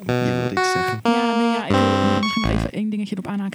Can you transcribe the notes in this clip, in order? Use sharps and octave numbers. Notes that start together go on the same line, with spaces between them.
B2
F#4
A#3
G2 C4
C#6
A1